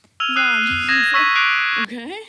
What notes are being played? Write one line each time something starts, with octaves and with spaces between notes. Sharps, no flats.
E6 F6 G#6 D#7 F7
D#6 E6 F#6 C7 D#7
D#6 G#6 A#6 E7
C#6 E6 B6 D#7
D6 F#6 C7 D7 F7